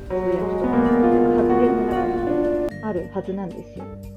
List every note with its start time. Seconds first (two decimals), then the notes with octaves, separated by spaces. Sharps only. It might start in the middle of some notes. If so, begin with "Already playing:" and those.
0.10 F#3
0.41 G#3
0.64 B3
0.73 A#3
1.03 F4
1.50 F#4
1.92 F#4
1.96 F4
2.27 D4